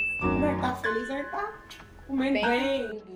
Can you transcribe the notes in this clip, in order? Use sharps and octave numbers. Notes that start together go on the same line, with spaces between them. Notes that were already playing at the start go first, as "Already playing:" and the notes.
A1 F#2 D#3 F#3 D6
C6 F#6 G#6 A6
A#5 F#6 G6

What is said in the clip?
Né? Tá feliz, aí tá comendo Bem, bem.